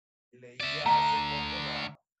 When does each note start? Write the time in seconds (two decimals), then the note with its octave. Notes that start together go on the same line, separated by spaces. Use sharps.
0.60 D5 E5
0.86 D3 A3 A#5